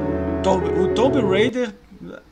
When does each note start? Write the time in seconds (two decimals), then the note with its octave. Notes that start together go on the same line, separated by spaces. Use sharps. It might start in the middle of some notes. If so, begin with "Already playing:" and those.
Already playing: E2 D3 F#3 A3 C#4
0.08 E4
0.28 E4
0.47 F#4
0.61 G#4
0.76 F#4
0.90 C#4
1.04 B2 A3 E4
1.24 G#4